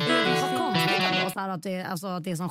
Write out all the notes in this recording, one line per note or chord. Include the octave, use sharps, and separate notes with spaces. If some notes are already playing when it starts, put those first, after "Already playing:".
Already playing: D3
E4
F#4
E3
G3
F#3
F#3